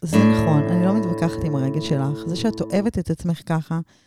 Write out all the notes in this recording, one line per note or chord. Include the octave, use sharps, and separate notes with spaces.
A2 D4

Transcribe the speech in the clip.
זה נכון, אני לא מתווכחת עם הרגש שלך. זה שאת אוהבת את עצמך ככה,